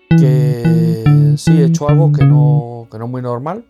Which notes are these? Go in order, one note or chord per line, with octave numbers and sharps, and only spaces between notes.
E3
D3
E3
D3
E3
D3
C#3
D3